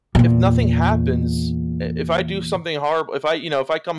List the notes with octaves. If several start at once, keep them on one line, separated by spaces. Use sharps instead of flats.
E2 A#2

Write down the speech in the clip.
if nothing happens, if I do something horrible, if I you know if I come